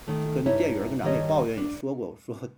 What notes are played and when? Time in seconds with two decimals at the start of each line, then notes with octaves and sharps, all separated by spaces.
0.08 D#3 A3
0.46 G2 D#4 E4 C#5 E5
1.03 G2 D#3 G3 C#5 D#5
1.57 D4